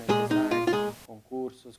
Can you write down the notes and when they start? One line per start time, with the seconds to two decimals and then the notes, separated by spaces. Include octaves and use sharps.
0.09 A#2 G#3 G#4
0.30 G#3 D#4
0.51 A#2 F4
0.67 F4
0.72 A#2 G#3 G#4